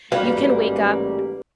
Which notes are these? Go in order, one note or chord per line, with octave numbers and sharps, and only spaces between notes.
A1 G#2 G3 A#3 F#4 B4 F5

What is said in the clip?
You can wake up